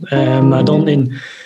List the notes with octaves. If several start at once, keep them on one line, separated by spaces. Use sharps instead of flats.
D#4
E3
G3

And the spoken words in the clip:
Uh, maar dan in